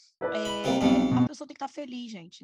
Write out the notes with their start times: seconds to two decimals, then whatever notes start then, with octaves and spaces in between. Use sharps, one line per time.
0.21 E4 B4 D5
0.45 B5
0.64 C3 G3 A#3
0.81 B1 F2 G3
1.11 B2